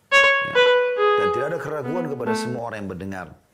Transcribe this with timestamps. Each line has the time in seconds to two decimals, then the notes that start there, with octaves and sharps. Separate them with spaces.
0.12 C#5
0.55 B4
0.98 G#4
1.84 B3
2.27 A3